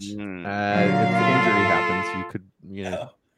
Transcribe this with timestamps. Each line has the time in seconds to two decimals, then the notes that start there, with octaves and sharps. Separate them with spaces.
0.70 A#2 D3 F#3 F5
1.15 F4 A4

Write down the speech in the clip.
mm. Uh, if the injury happens, you could, you know, No,